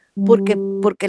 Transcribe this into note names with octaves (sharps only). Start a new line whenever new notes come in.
G3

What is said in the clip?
porque, porque